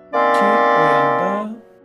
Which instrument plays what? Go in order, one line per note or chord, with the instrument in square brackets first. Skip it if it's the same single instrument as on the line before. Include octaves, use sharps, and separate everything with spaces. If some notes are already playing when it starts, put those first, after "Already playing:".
[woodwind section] D#3 A#3 C4 C#4 D5 C6